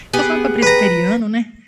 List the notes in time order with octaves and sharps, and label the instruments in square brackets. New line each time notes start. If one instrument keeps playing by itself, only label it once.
[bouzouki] B3 G4 G#4
[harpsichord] B4 A#5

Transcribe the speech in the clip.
Estou falando para presbiteriano, né?